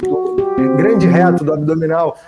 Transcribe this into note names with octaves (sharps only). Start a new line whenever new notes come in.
F#4
G4
C4
F3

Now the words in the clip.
grande reto do abdominal.